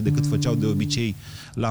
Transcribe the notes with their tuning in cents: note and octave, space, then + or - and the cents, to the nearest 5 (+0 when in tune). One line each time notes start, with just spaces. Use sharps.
D3 -15